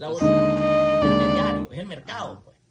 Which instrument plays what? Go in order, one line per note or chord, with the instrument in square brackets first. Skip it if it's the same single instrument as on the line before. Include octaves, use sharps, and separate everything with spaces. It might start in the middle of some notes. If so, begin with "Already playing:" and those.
[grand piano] D#2 D3 G#3 D#4 [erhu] D#5
[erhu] D#5
[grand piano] D#2 D3 G#3 D#4 [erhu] D5